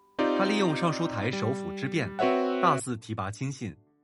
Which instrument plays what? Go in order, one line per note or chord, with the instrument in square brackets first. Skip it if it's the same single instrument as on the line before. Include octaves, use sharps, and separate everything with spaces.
[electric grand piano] C4 D#4 F4 G4 D5
G3
C4 F#4 B4 C#5 E5 F#5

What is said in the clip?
他利用尚书台首辅之便，大肆提拔亲信，